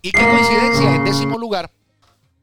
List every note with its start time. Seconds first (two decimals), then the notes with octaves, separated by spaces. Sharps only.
0.14 A#3 C7
0.72 C#3